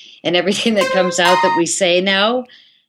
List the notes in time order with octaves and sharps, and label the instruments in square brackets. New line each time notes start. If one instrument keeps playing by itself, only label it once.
[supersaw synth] C5
[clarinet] A#5 [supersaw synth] C6 D#6